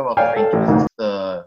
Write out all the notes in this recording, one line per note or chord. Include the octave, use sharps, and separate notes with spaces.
C#5 D5 F5 G5 G#5
A4
A1
D2 G#2 A#3